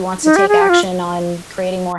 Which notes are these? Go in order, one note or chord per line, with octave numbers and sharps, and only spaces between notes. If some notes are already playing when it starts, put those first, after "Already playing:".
D#4
G4
G#4
G4
F4